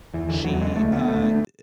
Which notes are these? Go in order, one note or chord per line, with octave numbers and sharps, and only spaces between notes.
E2 E3
D3 E3
E2 F#3
D3 G#3
D2 A3
D3 B3
D2 A3
D3